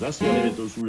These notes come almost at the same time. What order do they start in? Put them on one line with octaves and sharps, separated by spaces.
G#3 F4 A#3 B3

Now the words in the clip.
zasiali, veď to sú